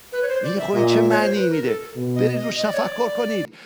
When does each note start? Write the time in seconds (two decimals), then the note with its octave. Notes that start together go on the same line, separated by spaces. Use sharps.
0.12 B4
0.22 C#5
0.28 C5
0.43 D5
0.59 E5
0.74 A#2 D#5
0.88 E5
1.10 C#5
1.19 C5
1.35 B4
1.50 A#4
1.66 A4
1.96 B2
2.16 D#5
2.37 D#5
2.57 D#5
2.65 D5
2.74 C#5
2.82 D5